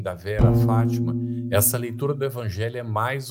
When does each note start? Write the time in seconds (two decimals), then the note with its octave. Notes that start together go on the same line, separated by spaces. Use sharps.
0.39 A#2 B3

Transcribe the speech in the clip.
da Vera Fátima essa leitura do Evangelho é mais